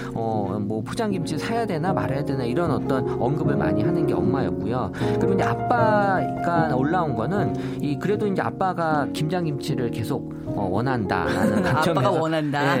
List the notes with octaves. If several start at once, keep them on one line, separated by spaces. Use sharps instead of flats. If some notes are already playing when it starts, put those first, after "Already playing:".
Already playing: C3 F#3 A#3
A#2 F3 C4
C2 A#2 F#3 C#4
A#4
G#4
G#4
D#2 C#3 F#3 C#4 D#5
C5
G#4
F4
C2 C3 F3 A#3 F4
G#4
F4
F#4
F4
D#2 C#3 G#3 C#4 F4
D#4
F4
F#4
F2 C#3 F#3
C2 A#2 G#3 G#4
A#4
F5
F5
C3 F3 G#3 D#5
D#5
F5
F5
D#2 D#3 A#3 F#5
F5
C#2 C3 F#3 F5
C3 D#3 A#3
F#2 D#3 A#3 C#4 A#4
F#4
F4
D#2 D#3 A#3 C#4
C#2 C3 D#3 D#4
F4
F#4
G#4
C#2 C#3 F3 A#3 C#4 C5
C#5
C5
C5
C#5
D#5